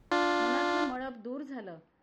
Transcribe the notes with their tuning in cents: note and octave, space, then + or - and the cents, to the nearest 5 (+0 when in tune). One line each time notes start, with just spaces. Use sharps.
D4 +0 F4 +5